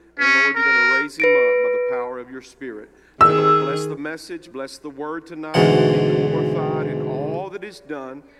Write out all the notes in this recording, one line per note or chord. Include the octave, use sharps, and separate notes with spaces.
C#4
A#4
B4 A#6 D7
D#3 G#4 E6
D2 G#2 B2 E3 F#5